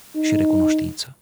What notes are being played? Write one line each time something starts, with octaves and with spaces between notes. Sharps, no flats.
D#4